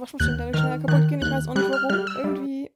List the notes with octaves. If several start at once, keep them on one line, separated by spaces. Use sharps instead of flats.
D#2 F#6
D#3 F6
D#3 F#6
D#2 F#6
G3 F#6
F6
G3 F6
E6
G3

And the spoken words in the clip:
Waschmaschinen dadurch schneller kaputt gehen. Ich weiß auch nicht warum. Irgendwie,